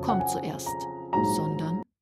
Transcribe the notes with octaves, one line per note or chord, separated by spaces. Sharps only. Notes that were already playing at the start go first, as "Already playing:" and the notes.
Already playing: F2 C#3 F#3 C#4
F#5
G#5
A#5
A#1 G#2 F#3 A#5